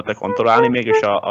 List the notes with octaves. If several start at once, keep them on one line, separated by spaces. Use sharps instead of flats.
B4
A#4
A4